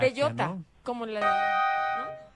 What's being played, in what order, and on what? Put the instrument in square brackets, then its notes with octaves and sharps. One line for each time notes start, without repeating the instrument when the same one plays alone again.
[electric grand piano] D#5 [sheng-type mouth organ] F#5 G5